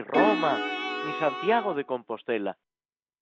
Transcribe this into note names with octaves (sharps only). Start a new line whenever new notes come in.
B3 D4 D#4 F#4 G#4 E5 A6